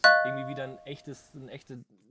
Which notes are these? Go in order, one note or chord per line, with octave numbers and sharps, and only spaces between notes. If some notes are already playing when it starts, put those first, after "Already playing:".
D#5 F5 C#6 F#6